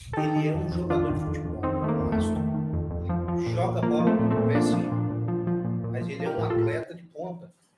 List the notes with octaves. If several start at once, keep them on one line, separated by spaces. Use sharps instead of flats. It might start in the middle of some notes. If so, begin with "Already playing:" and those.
A4
D#3 D#4 G4
D#3
F2
F2
D#3 D4 F4
D#3
F2
F2
D#3 C4 D#4
D#3 A3
A#3
F2
A3
F2
D#3
D#3
F2
F2
F3
F3
A#2
A#2
F3 A#3
F3
A3 C4
A#2
A3 C4
A#2
F3 A#3 D4
F3
A#2
A#2
F3
F3
A#2
A#2
F3
F3
G4 A#4
A2
F4 A4
A2